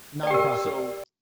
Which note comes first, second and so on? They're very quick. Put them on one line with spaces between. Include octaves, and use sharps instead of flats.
D5 G5 G4 A#4